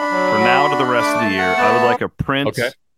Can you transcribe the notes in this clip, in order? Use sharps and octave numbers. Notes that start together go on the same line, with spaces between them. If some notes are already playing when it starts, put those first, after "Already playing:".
Already playing: D4 B5
F#3
F#4
D4
A3 D6
A5
A3
F#5
B3 A5